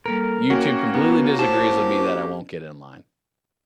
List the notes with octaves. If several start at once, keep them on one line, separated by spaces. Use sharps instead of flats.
G3 A#3 A4 A#4
A#3 C#4 F#4 G5
B3 D#4
E4 G4 C5 A5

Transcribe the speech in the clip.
YouTube completely disagrees with me that I won't get in line.